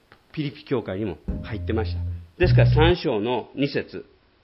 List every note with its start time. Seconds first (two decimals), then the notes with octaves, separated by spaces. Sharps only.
1.28 F2
2.43 B1